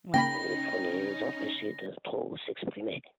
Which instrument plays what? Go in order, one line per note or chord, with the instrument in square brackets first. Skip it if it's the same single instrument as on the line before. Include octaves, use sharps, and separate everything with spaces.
[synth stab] C#3 A#3 B5 [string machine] C#4 D#4 [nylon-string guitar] G5 [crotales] A#6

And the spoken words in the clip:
Et il faut les empêcher de trop s'exprimer.